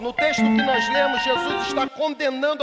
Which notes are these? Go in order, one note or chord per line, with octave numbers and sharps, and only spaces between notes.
F5
A3
G5
A#5
F#5
A#5
F4
G4
C#4